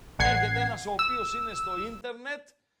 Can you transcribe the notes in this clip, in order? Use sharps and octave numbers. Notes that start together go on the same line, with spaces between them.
A1 F#5 G#6 C7
E6